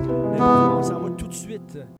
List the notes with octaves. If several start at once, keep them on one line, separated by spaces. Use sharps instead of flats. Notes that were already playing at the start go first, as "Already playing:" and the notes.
Already playing: C3 E4
B3
G#3
E3 B3
C3
B3
F3
F3